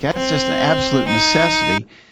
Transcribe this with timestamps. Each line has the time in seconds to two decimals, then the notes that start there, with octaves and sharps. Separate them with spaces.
0.15 C4
1.07 D#4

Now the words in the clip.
That's just an absolute necessity.